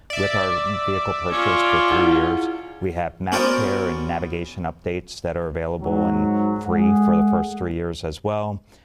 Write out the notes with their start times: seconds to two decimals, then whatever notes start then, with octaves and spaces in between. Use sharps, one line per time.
0.10 D5 E5
1.30 C#4 F4
1.91 E4 G#4 F#5
3.32 B3 C#4 F#4 A#4 C5 D5
5.81 G#2 F#3
6.65 G#3 A3 G#4 F#5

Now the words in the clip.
with our vehicle purchase for three years. We have map care and navigation updates that are available and free for the first three years as well.